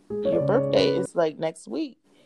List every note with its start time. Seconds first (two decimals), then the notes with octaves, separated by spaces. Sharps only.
0.10 G#3 G#4
0.25 C#5
0.32 D5
0.40 C#3
0.55 C#5
0.69 C#4
0.77 B4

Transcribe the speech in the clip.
Your birthday is like next week.